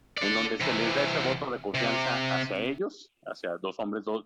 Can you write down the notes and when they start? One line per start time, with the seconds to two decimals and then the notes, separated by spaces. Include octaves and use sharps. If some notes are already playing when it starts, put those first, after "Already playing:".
0.18 A4 D5
0.61 C3 E3
1.74 C3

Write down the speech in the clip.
en donde se les da ese voto de confianza hacia ellos, hacia dos hombres, dos,